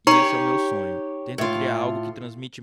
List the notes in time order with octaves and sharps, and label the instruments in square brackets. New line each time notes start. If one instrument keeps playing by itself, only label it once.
[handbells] D#4 A#5 C#6 [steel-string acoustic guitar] G4 C#5
[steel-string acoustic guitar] A2 F4